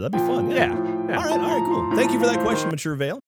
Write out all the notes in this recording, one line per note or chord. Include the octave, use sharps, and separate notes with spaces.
A#2 F3 G5
A2 F3
A2 F3 A5
A#5
C6
A2 F3 A#5
A5
F5
C5
D#3 C5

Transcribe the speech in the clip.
That'd be fun. Yeah. Yeah, yeah. All right. All right. Cool. Thank you for that question, Mature Vale.